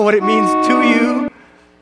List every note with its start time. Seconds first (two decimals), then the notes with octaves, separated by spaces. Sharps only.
0.22 D#4 F#4
0.66 B3 D4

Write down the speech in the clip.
what it means to you.